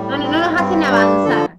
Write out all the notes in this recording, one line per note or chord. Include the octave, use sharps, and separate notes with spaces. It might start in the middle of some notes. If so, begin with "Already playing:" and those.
Already playing: A2 G3
C4
G2 G3 C4
D4
D3 F3 A4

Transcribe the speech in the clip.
No, no, nos hacen avanzar.